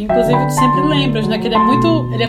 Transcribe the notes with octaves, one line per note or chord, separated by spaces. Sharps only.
F#3 E5 G5
D3
G5 B5
B3
D3 A5 C6
F#3
D3
A3
F#3
F#3
A3 A5 C6
B2
B2
B2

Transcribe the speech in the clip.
inclusive tu sempre lembras, né? Que ele é muito. Ele é